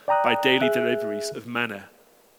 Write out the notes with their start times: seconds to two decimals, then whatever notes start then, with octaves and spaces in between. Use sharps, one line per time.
0.08 D5 G5 A#5 D#6 F#6
0.60 G#4 E5 F#6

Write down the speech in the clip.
by daily deliveries of manna.